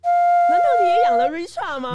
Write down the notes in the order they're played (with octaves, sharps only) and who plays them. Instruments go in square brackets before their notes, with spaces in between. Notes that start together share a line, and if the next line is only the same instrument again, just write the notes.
[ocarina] F5